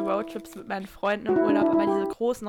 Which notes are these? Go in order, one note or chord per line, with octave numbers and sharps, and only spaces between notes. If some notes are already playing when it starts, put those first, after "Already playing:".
Already playing: E4
F#4
E4
D4
E4
E4
G4